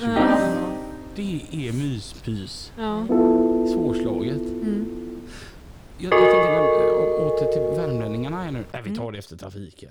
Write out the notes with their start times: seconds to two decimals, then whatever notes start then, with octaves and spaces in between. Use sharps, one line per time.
0.16 C4 D4 D#4 G4
3.09 B3 E4 F4 A4
6.11 F#4 A4 A#4 D#5 G#5 C#6